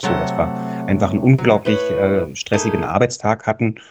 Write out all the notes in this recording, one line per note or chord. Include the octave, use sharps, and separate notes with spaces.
C3 F#3 A3 F#5
F#3
A2 B4 C#5
A3 A#3 D#4 G#4